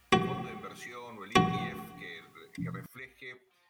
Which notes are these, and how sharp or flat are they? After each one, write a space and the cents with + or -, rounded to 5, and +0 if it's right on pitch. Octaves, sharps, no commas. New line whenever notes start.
F#4 +35
F#4 +25